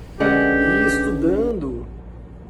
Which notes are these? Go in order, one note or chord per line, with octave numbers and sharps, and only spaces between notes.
D3 G#3 C#4 G4 G#4 B4 F#5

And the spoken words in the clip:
e estudando